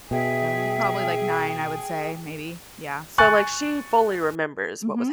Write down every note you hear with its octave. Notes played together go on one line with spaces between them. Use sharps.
B2 G#4 E5 G5
G#5 C#6 F#6 A6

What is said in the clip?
nine? Probably 10? like nine, I would say, maybe. Yeah, So like she fully remembers what was Mhm.